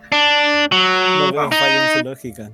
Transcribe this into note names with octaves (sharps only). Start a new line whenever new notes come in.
D4
F#3
D#4